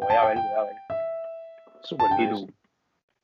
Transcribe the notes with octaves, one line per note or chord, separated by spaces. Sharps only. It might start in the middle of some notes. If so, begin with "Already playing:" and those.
G5
A5
G5
G5
E5
A5
G5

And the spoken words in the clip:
voy a ver, voy a ver. Super ¿Y nice. tú?